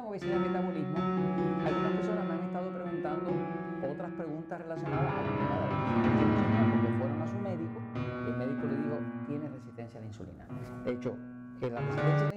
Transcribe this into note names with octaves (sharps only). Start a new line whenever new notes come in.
F3
F#3
F#3
E3
E3
F3
F#3
F3
F3
F#3
E3
E3
C#3
C3
G2
G#2
G2
C3
B2
A#2
A2
G#2
G#2
A2
A#2
B2
A#2
B2
C#3
D#3
D3